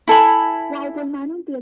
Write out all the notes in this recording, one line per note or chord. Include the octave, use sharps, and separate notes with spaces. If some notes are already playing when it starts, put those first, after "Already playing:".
E4 A4 G#5 B5